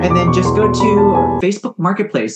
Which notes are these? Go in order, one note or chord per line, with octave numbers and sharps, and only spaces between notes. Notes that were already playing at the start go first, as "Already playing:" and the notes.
Already playing: E2
B2 D6
B2 C#6
E2 C6
B2 C6
G3 B5
E2 A5
E2 G#5